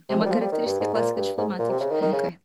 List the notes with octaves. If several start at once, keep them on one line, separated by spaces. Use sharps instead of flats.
C3
D#3
G3
F3
G3
D#3
G2
G#2
A#2
G2
G#2
A#2
C3
C#3
D#3
D#3
C#3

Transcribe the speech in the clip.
É uma Uhum. característica clássica dos flamáticos. Ok.